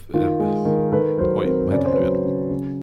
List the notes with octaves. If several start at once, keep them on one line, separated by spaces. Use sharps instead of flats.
D#3 D#4 F4
G#3
D#3
A#4
D#3 A4 B4
F#3 A#4 C5
C4 A#4 C5
C#3 D5
C#5
C5
F#3 B4 C#5
C#3
C#3